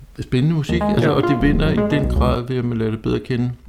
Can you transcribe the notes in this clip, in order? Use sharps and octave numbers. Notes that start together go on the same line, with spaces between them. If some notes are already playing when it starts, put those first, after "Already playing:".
D#2
G#3
A#2
D3
F4
E1
D1
F#2
G#3
B2
B1
C#2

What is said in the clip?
spændende musik, altså, ja. og det vinder i den grad ved at man lader det bedre kende.